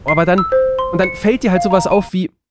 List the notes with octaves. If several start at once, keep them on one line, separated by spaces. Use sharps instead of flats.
C7
E6
C5
C6
C#7
F5
A#5
D#7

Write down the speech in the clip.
Aber dann, und dann fällt dir halt sowas auf wie,